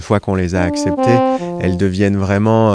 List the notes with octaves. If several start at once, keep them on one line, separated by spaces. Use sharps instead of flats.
D4
C4
F3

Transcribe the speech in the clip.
fois qu'on les a acceptées, elles deviennent vraiment